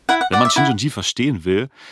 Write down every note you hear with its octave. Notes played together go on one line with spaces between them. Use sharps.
E4 F#5
F#5
D5 F#5
E5
E4 F#5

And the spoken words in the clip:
Wenn man Shinjonji verstehen will,